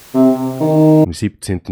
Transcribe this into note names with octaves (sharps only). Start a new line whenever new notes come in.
C3
D#3